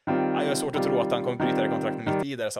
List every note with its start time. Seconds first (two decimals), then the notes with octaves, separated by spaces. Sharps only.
0.07 D#3 G3 C4 F4
0.74 D#3 G3 C4 F4
1.40 D#3 G3 C4 F4
2.06 D#3 G3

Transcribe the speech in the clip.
jag har svårt att tro att han kommer bryta det kontraktet mitt i där, så